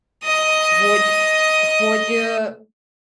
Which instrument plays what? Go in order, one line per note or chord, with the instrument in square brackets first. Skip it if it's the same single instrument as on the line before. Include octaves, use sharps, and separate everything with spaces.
[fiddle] D#5 D#6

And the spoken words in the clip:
Hogy, hogy